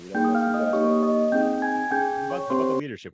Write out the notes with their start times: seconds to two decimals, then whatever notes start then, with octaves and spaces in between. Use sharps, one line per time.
0.14 A#3 D#4 G#4 G5 G6
0.25 D#6
0.35 F5 F6
0.54 D#5 D#6
0.73 A#3 D#4 G4 C#5 C#6
1.03 D#5 D#6
1.32 C4 D#4 G#4 G5 G6
1.62 G#5 G#6
1.91 C#4 G#4 G5 G6
2.30 C#5 C#6
2.50 C4 G4 C5 C6